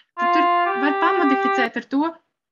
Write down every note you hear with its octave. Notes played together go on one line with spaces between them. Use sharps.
F4
G4